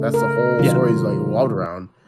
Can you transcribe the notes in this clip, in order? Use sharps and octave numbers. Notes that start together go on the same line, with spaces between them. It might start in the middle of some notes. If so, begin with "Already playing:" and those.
Already playing: C#3 A3
A#4
C3 D#3 F#3 F4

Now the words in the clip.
that's the whole Yeah. story is like revolved around